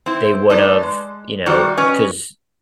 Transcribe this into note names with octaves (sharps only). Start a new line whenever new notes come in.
C4 E4
A3 D#4 B4 D5
G#3
D#3 E3 G3 F#4
C#4 B4 D#5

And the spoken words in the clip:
they would have, you know, because